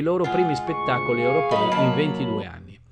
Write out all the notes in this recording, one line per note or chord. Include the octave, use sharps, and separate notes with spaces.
G#3 F4 F#5
D2 C#6
G#4 F5 G#5
F#3 D#4 B4 B5
A#3 A5 B5